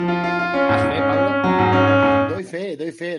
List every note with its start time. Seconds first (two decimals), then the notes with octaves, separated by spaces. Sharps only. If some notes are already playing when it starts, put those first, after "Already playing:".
Already playing: F3
0.08 F4
0.24 F4
0.39 F4
0.54 C#4
0.69 G#2
0.84 G#2
0.98 C#4
1.13 C#4
1.28 C#4
1.44 F#3
1.59 G#2
1.72 C#4
1.87 C#4
2.02 G#2